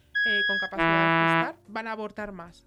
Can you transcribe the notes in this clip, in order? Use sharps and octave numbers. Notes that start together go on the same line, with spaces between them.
G#6
E3